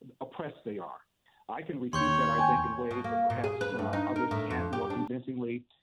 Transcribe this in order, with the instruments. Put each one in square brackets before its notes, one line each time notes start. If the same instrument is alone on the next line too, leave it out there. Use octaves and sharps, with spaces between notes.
[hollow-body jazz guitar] D#2 [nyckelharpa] C#5 [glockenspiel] C6 C#6 G6
[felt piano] G5 G#5
[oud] B2
A#3
A#2
G#4
B4
G2
D#4
A#4
A2
F2
G4
D4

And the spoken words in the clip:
oppressed they are. I can refute that, I think, in ways that perhaps uh, others can't more convincingly